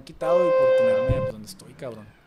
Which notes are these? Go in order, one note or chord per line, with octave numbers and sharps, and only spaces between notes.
C5